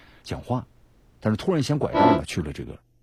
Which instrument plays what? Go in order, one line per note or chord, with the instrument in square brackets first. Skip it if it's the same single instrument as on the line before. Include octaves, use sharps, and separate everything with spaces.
[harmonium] F#2 D4 [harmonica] F3 E4 B4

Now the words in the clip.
讲话。但是突然想拐道呢，去了这个